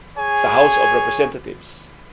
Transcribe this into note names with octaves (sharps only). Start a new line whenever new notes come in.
G#4 C#5 G#5